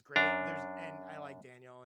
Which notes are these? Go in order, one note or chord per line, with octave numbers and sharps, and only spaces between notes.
F#2 D4 A#5